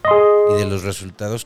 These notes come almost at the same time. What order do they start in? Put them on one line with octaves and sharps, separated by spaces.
D#5 C6 G#4